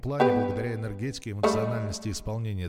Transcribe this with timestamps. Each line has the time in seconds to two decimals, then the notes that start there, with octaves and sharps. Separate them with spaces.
0.20 B3 G4 B4
1.43 G3 A3 D#5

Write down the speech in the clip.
плане благодаря энергетике, эмоциональности исполнения.